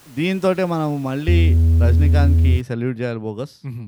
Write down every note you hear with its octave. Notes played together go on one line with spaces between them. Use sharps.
E2